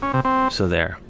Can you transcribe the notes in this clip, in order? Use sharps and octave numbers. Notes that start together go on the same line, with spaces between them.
C#4
C3
C4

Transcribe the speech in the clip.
so there.